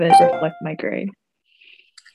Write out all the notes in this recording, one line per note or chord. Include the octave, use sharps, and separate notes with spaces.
G5
C5
F5